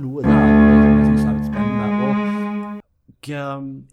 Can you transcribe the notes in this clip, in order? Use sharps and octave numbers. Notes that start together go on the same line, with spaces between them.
D2
G#3